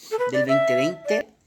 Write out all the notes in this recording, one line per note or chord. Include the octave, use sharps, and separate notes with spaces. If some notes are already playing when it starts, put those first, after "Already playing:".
A4
B4
D5
E5
D5